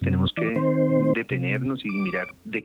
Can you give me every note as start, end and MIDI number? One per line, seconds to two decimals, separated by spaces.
0.01 0.27 42
0.01 0.27 48
0.37 0.49 52
0.37 0.49 74
0.56 1.13 51
0.56 1.13 60
0.56 1.13 72
1.31 1.66 48
1.89 2.30 86